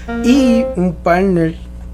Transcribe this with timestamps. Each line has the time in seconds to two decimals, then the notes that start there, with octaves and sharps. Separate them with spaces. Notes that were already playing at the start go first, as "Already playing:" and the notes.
0.08 A#3
0.26 A#3
0.35 C4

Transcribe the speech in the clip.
y un partner,